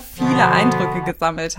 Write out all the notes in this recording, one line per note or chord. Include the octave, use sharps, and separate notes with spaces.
B2 D3 F3 B3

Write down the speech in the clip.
viele Eindrücke gesammelt